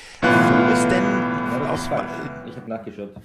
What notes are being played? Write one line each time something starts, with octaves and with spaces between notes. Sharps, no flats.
B1 A2 E3 B3 F4 F#6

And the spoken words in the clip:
Wo ist denn Na, das aus, ist falsch. Ich habe nachgeschaut.